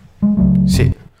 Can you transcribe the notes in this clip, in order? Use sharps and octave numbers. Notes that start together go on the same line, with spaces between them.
G#3
C#2 F#3 A3
F#1 C3